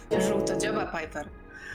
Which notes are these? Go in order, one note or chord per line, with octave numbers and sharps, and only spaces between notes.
C#3 E3 F#3 G#3 A3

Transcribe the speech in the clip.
żółtodzioba Piper.